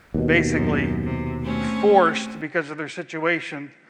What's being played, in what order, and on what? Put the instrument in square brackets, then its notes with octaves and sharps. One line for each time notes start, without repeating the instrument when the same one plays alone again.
[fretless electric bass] D#2 B2
[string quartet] F#2
C3
A3 C4 C#4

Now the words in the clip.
basically forced because of their situation